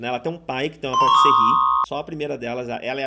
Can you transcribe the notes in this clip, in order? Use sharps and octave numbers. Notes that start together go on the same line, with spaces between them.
C6
A#5
C#6
D#6